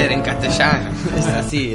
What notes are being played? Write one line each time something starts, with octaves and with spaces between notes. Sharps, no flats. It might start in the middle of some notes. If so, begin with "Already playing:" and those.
Already playing: A#1 A2 F3 A3 C#4
F5
A1 G2 E3 G#3 E5
A1 A2 E3 A3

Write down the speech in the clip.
ser en castellano. es así.